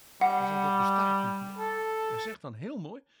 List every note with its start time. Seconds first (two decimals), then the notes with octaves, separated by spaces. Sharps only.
0.21 G3 F#5
1.58 A4